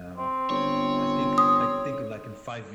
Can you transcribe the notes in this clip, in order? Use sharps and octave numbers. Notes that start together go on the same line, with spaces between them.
C4
G1 C#5
D#6